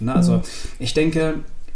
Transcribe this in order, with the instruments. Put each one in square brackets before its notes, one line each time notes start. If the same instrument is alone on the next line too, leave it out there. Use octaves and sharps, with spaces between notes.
[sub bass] F3